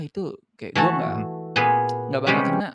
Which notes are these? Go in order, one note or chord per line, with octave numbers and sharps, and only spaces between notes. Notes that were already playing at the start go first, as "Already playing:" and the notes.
E3 A3 F#4 A4
A#2 B3 G#4 B4
C3 G3 G#3 C#4 G4 B4